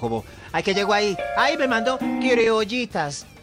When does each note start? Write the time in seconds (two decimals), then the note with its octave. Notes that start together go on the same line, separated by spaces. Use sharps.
0.74 F5
1.19 C#5 D5
2.01 B3 C4 D#4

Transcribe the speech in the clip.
Como, Ay, que llegó ahí. Ay, me mandó criollitas.